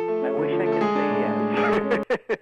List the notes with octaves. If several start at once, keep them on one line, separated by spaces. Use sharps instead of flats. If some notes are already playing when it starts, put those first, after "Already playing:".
Already playing: F3 A4
A3
C#4
D3
F3
A3
A4
G#3 G#4
D4
A2
A2
G#3
D4 G#4
G#3 A4
C#4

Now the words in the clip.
I wish I could say yes.